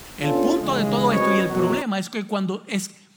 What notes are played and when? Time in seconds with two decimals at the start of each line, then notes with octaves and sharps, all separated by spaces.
0.20 B3 C#4 D4 F4 A4
0.60 D#2 C#3 E3 G#3
1.11 C4 C#4 F#4 B4 C#5 D#5
1.47 F#2 B2 E3 F#3